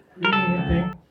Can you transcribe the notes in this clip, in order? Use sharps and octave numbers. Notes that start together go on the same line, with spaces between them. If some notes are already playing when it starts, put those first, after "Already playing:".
A#4
C#2 A4
C#2